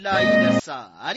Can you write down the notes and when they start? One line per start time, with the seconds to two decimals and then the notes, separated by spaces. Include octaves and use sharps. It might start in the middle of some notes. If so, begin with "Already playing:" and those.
0.12 A#2 G#3 C4 D#5